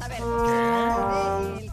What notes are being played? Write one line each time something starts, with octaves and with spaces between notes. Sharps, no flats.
A#3
G3